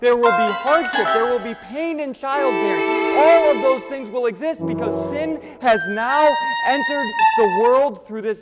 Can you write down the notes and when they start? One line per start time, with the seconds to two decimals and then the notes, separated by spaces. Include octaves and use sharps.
0.23 C5 F5
0.47 F5 B5
0.67 F#4 F#5
0.93 D4 B4 G#5
1.05 G4 E5
2.35 E4 G4 A4
4.60 F#2 E3
5.70 G6
6.07 A#5
7.19 A5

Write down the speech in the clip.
There will be hardship. There will be pain in childbearing. All of those things will exist because sin has now entered the world through this